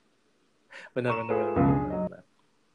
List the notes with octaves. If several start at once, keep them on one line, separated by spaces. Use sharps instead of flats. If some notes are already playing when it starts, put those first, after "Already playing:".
A#5 C#6 E7
A3 F4 G#4 B4
C#2 F#2 B2 F3
D4 G#4
F#3 D#5